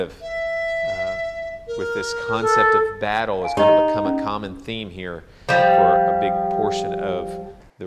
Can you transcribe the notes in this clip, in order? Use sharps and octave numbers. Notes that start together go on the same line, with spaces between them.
E5
A#4
A4
F5 G#5
D#4 G4 D#5
C#4
F3 G3